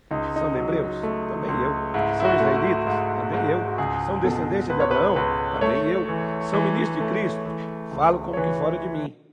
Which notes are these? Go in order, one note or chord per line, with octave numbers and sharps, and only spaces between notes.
C#2 D#4
D#4
F#3
A3
C#2
G#2 E4
E4
F#4
A3
E4
G#2
G#2
F#4
C#2 G#4
B2 A4
C#2 B4
C#5
B4
C#2 B4
A3 C#5
E3
E3
A3
E3
C#2
C#5
E3 B4